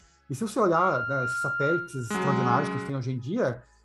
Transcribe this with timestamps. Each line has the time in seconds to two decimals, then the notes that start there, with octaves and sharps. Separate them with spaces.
0.75 F6
2.10 F#3 G#3 C#4